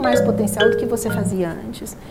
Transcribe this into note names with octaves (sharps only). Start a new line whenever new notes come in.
D5
A2 F3 G#3 B4 C#5
G#4 A#4
A2 F3 G#3